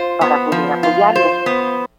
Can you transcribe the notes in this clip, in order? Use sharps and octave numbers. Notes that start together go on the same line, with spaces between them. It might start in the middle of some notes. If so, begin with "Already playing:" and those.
Already playing: F4 C5
B3
F3
F4
C5
B3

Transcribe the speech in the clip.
para poder apoyarlos.